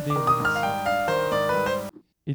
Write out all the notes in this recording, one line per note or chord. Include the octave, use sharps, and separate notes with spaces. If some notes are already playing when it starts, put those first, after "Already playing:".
Already playing: D4
D6
D#3
D#6
G#2 F6
F5
G3 G5
D4 F5
D#3 C5
G#2 D5
G3 B4
C5